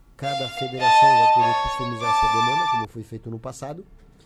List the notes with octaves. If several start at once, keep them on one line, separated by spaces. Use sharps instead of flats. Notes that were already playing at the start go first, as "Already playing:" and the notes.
F5
D#5 A5
C#5
A5 D6